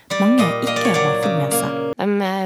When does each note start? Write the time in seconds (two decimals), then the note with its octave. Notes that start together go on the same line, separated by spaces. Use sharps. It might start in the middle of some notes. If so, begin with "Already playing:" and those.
0.10 G3 D5
0.38 A#2 D#5
0.67 A#3 D#5
0.76 D5
0.85 C#5
0.94 F#3 D5
1.23 C#3
1.51 A#3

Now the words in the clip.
mange ikke har fått med seg. De